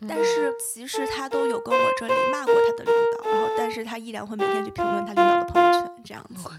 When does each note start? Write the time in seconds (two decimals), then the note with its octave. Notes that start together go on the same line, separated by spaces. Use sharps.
0.16 A#4
0.94 A4
1.31 A#4
1.71 C5
2.09 C5
2.47 A#4
2.87 A#4
3.24 A4
4.40 G4
4.79 F4
5.17 F4
5.55 F4